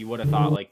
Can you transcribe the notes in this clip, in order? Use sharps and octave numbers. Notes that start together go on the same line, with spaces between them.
D3
D#3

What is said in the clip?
you would have thought like